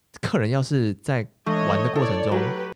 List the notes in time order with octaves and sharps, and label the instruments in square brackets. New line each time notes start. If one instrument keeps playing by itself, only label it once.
[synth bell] E3 G#3 D4 [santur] A3 [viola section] C#5 D#5
[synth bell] E4 [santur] A4 [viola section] C#5 D5
[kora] F#3 [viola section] G4 B4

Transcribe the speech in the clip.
客人要是在玩的过程中